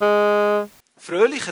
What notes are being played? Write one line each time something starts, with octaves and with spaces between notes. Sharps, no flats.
G#3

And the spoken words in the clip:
fröhlich